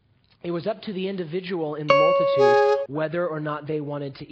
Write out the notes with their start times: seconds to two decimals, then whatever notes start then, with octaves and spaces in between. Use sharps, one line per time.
1.90 C#5
2.38 G#4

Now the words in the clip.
It was up to the individual in the multitude whether or not they wanted to